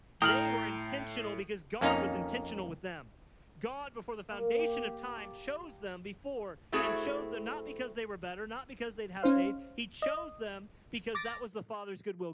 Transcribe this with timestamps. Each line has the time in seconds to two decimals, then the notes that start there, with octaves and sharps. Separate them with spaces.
0.22 A2 G5 A#5 D#6 F6 F#7
1.81 F2 A#3 C#4 D#4 F5 A#5
4.31 A#3
4.59 G4
5.17 A5
6.72 A3 C4 E4 F#4 G#4 A4
9.23 C#4 D#4 C5 F5
10.02 D#5
11.15 D6 A6 A#6